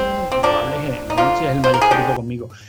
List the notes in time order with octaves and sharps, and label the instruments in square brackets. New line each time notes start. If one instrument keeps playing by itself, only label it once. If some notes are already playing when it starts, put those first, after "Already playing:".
Already playing: [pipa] C4
C4
D3 F3 A#3 D4
D#4
D3 F3 A#3 F4
C5
A#4
G#4
D3 G#3 G4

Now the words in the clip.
No hables, eh, no uses el majestático conmigo.